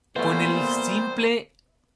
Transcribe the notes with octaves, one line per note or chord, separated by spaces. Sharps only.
A#2 E3 F3 G3 A3 B3 C5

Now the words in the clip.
con el simple,